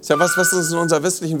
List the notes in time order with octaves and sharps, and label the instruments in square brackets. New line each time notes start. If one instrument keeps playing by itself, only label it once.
[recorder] D6
F#6
F6
F#6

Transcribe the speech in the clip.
ist ja was, was uns in unserer westlichen